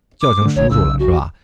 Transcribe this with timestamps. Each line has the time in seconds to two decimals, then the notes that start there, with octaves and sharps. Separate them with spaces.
0.21 D6
0.42 D3 A3
0.56 A#1 C#5
0.71 B1 C#3 E6
0.99 F#4